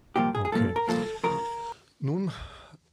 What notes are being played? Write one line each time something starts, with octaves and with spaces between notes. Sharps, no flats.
C2 A#2 F3 A#3 G4
G#4
G#4
C2 A#2 F3 A#3 A4
A#4
C2 A#2 F3 A#3 A4
D2 C#3 F3 A#4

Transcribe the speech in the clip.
Okay. Nun